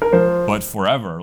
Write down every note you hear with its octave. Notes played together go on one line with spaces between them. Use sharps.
A#4
F3 C5